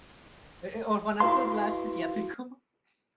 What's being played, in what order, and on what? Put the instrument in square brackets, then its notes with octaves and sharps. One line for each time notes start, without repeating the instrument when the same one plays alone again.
[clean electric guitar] E4 F#4 B4 F5 C6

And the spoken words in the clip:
Eh, eh, orfanato slash psiquiátrico.